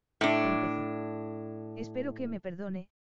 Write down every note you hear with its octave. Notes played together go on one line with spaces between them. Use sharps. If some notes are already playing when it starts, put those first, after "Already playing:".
A2 D4